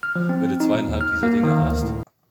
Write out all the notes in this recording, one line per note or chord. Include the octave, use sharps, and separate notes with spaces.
F6
F3
C4
D#4
A#2
D#2
F6
A#3
D#3
D2
A2